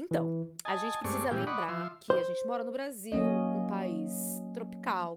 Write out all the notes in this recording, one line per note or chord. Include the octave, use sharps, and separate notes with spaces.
E3
D#5 G#5 A5
G2 G#3 A3 C4 D5 C#6
A#2 E3 G3 G#3 G4
D5 D#5 F#5 B5 C#6
F3 E5 C6
C5
F#3 A#3 C#4 D#5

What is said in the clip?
Então, a gente precisa lembrar que a gente mora no Brasil, um país tropical,